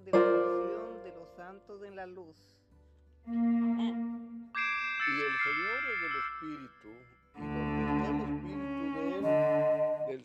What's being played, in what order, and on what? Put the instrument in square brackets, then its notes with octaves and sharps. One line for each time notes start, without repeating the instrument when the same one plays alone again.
[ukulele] F4 A#4 C5 D5
[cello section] A#3
[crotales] D6 G6 G#6 C7 D7 E7
E6 A6 C#7
F6 C7
E6
[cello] D2 D3
C#4
[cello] D3 [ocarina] D#5